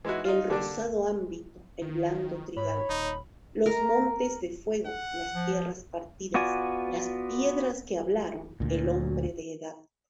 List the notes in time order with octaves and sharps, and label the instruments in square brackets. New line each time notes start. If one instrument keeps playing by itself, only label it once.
[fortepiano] E3 G#3 D#4 E4 F#4
D#4 F4
D3 A#3 D4
[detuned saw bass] D#3
[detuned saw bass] G#2 [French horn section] C#5 [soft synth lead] B5
[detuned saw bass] D#1 [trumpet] D#4
[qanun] A#4
[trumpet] F#5
[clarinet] F3
[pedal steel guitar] B3 F4 F#4 D5 G#5
[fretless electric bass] D2 A#2